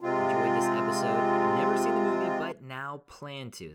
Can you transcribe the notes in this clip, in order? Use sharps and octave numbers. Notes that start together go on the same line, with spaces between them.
C3 G#3 C4 F4